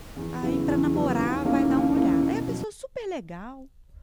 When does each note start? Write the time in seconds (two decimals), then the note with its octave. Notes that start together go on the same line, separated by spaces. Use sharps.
0.16 E2
0.42 C#3 F#3 B3 E4
0.68 E2
0.93 C#3 F#3 B3 E4
1.19 D#2
1.45 D#3 A#3 C#4 E4
1.70 D#2
1.96 D#3 A#3 C#4 E4
2.22 B2
2.48 F#3